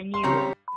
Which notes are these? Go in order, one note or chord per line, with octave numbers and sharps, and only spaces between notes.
C6
C#3 G3 C4 G4 C#5 A#5